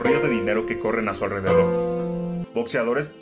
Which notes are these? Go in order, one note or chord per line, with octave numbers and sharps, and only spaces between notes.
F4 A#4 C5
F3 B4 C5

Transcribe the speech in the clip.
ríos de dinero que corren a su alrededor. Boxeadores